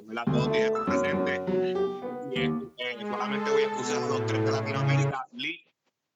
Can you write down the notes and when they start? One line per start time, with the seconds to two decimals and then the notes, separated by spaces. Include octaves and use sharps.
0.27 D2
0.46 A3
0.75 E6
0.87 F#2
1.13 F#2
1.47 F#3
1.75 G4
2.02 B3
2.35 D#2
2.88 G#3
3.24 A4
3.69 B2
4.04 A2
4.55 C#3